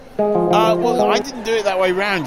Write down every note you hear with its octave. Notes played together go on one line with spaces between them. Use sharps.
G#3
F3
F3
F3
B3
G#3